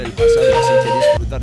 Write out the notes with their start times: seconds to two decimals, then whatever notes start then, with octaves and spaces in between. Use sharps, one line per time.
0.18 A#4
0.41 C5
0.54 A#5
0.65 C5
0.85 A#5
1.00 D5